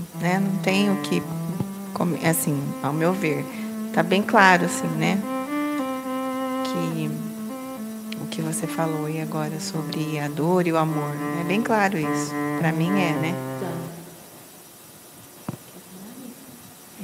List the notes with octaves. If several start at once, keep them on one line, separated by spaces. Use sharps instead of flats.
E3
D3
E3
G3
C4
C4
C4
A3
C4
A3
C4
D4
C4
C4
A3
C4
A3
A3
D4
A3
G3
D3
E3
D3
D3
D3
D3
E3
D3
C3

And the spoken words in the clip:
né, não tenho que, assim, ao meu ver, está bem claro, assim, né? Que o que você falou e agora sobre a dor e o amor. É bem claro isso. Para mim é, né? Tá.